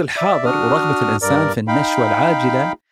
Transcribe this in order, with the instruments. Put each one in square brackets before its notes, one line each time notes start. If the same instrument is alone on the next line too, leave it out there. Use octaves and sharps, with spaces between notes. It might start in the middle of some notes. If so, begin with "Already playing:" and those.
[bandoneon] D5 E5
D4 F#4 D#6 F6
G2 A#4 D5
D#4 F5 G5 B5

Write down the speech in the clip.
الحاضر ورغبة الإنسان في النشوة العاجلة